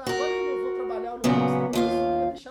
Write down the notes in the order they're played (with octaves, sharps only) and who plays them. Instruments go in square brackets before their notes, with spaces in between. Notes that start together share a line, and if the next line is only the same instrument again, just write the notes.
[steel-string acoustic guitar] F#4 A#4
A#2 C#3 F#3 B3
D#2 F4 F5